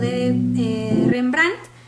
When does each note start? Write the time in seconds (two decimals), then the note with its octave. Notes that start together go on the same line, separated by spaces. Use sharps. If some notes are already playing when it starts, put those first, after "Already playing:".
Already playing: A#2 F#3 B3
0.91 C3 E3 A3 C4 F4